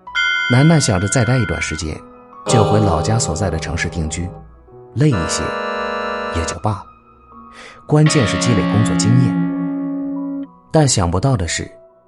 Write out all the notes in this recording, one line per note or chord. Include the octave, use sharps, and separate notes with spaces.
F6 F#6 C7 G7
G#2 D#3 G3
G#3 A#3 B4 D5 E6 F6
F3 C#4 D#5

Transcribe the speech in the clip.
楠楠想着再待一段时间，就回老家所在的城市定居，累一些，也就罢了。关键是积累工作经验。但想不到的是，